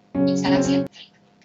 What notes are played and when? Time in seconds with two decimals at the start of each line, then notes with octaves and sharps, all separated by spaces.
0.15 C#3 F#3 C#4
0.45 C#3 F#3 C#4
0.55 C4
0.65 C#4